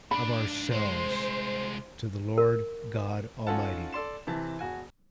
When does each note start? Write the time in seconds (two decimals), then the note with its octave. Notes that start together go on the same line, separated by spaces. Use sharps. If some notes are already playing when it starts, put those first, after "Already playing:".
0.11 G#2 D4 B5
0.71 C2 G#3 C5
2.38 A#4
3.47 C#4 D#4 F4 A4 F#5 A5
3.93 A4 D5 C6 E7
4.27 C3 E3 A5
4.59 E1 F#4 G#5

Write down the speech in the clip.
of ourselves to the Lord God Almighty.